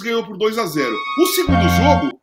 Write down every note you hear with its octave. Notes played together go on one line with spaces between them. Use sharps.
C#6 D#6
F2 F5 C#6 G6